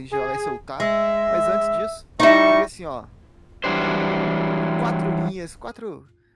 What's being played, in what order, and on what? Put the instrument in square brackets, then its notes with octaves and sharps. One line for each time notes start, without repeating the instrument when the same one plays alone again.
[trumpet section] G#4
[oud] G#3 [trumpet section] E5
[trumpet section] G3 C#6 [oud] D#4 E4
[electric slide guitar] E3 F#3 G3 D4 C5